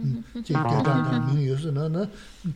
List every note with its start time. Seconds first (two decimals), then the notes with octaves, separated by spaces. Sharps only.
0.55 D#3
0.65 A#2
0.75 A2
0.85 D#3